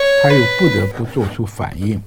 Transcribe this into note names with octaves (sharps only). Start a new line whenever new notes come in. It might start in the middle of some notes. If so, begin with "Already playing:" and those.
Already playing: C#5
B4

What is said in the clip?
他又不得不做出反应。